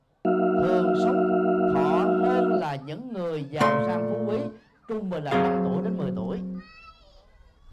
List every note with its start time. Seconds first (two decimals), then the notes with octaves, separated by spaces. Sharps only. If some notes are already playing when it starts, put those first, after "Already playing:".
0.25 F#3 A#3 D#4 F#4 E5 F5
3.61 A#2 A3 C6
5.31 F#3 C4 G#4 F5